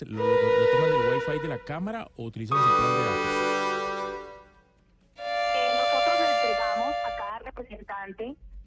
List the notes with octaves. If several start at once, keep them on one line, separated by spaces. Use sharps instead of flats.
A#4 B4
D3 G3 F#4 B4 C#6 D#6
D5 F5